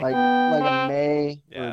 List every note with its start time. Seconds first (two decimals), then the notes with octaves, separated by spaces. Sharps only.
0.13 B3 G5
0.61 C4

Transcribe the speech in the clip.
like like a May or Yeah.